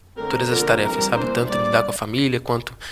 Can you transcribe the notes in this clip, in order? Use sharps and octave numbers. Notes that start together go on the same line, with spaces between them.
D3 A3 C4 A#4
D3 F3 A#3 D4 A#4
E3 G3 C4 A#4
E3 A#3 D4 C5
G3 A#3 D4 D5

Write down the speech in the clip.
todas as tarefas, sabe? Tanto lidar com a família quanto